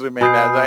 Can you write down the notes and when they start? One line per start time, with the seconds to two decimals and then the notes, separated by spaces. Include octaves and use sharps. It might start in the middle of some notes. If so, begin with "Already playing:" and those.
0.21 B2 G#5 B5 D#6 G6 C7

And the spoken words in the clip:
remain as I